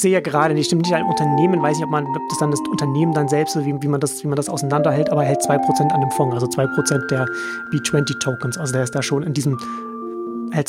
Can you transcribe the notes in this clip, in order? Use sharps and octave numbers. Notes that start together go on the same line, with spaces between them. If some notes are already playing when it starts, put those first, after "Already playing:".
Already playing: A#3
A4
F4
A#3
A#3 A5
G5
A4 A5
F4
C4 A#5
C4
G4 A#5
D#4 C6
C4 A#5
C4 A5
G4 G5
D#4
C4
C4
G4
D#4
C4 F5
C4 D5
A4 D#5
F4 F5
C4 G5
G5
C4 A5
A4 A5
F4
C4
C4 F6
G6
A4 F6
G6
F4 F6
G6
A#3
F6
G6
A#3
F6
G6
A4
F6
F4 G6
F6
A#3 G6
F6
A#3 G6
F6
A4
F4
A#3
A#3 D6
A4
F4
A#3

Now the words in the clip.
sehe ja gerade, ich stimme nicht ein Unternehmen, weiß nicht, ob man, ob das dann das Unternehmen dann selbst, wie, wie man das, wie man das auseinanderhält, aber hält 2% an dem Fonds, also 2% der B20-Tokens. Also der ist da schon in diesem, hält